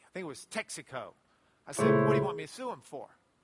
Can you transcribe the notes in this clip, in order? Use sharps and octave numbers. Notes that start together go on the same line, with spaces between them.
C#2 A#2 A3 E4 G#4 C5 C#5